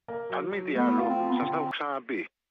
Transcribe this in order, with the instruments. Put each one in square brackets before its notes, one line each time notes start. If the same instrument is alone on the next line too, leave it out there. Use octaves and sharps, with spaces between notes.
[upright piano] A#3
F#3
F#3
[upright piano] A3 [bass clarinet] B3
[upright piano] F4
[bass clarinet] C4
[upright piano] F3
[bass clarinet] B3
[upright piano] D3 [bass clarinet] C4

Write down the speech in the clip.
αν μη τι άλλο, σας τα έχω ξαναπεί.